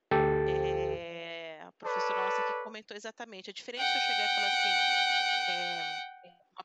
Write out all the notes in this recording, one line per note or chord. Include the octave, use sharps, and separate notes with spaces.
D2 G4 A4 G5 A6
A4 B4 C#5 D5 A5
F#5 G5